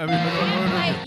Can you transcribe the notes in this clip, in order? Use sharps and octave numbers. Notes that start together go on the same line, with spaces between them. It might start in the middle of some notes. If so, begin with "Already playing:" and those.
E3 F5
A#4 C#5
F#3 G#3
F#3 A#4
F3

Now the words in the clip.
I mean, you, I don't know what can't to play, do.